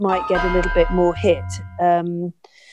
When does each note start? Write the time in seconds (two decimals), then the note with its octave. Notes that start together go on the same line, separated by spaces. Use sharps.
0.09 A5 D#6
0.35 D1 F5 B5 G6
1.16 F#2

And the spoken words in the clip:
might get a little bit more hit. Um,